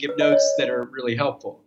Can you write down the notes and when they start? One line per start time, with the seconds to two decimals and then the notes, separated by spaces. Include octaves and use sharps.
0.09 B4
0.21 D#5
0.32 C#5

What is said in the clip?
give notes that are really helpful.